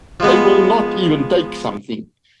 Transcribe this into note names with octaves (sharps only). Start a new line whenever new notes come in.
F3 G#3 B3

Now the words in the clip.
they will not even take something.